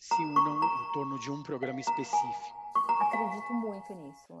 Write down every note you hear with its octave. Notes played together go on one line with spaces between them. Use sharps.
A#5
C#6
A#5
F5
A#5
G#5
C#6
A#5
G#5
F5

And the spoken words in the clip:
se unam em torno de um programa específico? Acredito muito nisso.